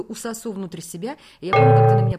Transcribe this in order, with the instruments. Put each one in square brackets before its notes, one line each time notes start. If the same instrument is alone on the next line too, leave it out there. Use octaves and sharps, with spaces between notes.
[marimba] A#2 D3 [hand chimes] A4 C#5 G5